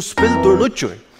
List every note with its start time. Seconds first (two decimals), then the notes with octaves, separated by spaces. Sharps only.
0.18 F2 A#4
0.36 E3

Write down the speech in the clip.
spildur nudjur.